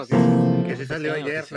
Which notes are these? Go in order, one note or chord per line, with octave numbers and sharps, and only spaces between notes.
C3 E3 F3 A3 A#3